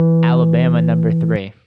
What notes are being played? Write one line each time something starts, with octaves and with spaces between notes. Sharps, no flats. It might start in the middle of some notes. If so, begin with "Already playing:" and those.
Already playing: E3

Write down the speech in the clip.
Alabama number three.